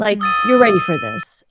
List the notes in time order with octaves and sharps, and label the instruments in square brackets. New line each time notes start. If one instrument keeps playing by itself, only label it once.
[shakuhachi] D#6 [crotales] E6 A6 D#7